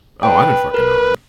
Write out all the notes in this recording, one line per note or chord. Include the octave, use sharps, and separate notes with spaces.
B4 G5
A#4 B4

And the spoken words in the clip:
Oh, I didn't fucking know that.